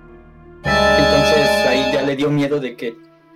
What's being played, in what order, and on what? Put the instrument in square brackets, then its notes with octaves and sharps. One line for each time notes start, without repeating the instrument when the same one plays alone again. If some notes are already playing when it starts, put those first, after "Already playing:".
[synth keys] D2 G3 E5 [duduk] G#3 [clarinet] D5 [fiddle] G#5 A5